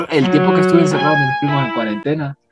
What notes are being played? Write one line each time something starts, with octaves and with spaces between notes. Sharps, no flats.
F#3
G#5
E4